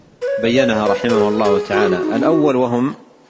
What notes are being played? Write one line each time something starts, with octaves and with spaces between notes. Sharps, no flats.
B4
C#5
C#5
B4
B4
G#4
G#4
F#4
G#4
F#4
D#4
C#4
D#4
F#4